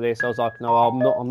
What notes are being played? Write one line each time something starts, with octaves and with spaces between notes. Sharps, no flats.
G#6
A#5
G5
D#5